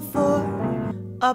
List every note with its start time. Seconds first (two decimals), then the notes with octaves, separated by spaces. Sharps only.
0.14 F#1 E2 C#3 G3 C#4
0.59 C#2 B2 A3